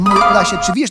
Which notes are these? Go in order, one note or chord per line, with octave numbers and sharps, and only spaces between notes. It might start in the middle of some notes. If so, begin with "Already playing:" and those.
D#6
B5
D6
F5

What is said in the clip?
mówi, pyta się, czy widzisz